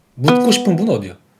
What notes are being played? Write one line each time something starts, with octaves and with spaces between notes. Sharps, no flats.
B3